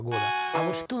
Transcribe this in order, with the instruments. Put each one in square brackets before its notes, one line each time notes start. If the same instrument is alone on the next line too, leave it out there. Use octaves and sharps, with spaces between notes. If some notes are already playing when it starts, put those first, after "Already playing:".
[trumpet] F#4 [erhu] G#5
[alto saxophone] E3